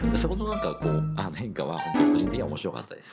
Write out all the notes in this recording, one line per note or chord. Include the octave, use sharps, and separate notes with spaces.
A1 E3 A#3
E5 D6
G#1 D#3 E6
G5 A#5 G6
B3 D4 E4 G#4 C#5
G1 A#3